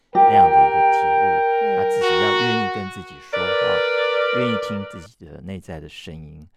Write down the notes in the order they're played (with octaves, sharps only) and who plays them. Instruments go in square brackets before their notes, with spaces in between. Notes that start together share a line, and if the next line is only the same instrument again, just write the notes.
[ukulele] G4 [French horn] A#4 [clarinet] G5
[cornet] F#4
[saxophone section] A#4 B4 D5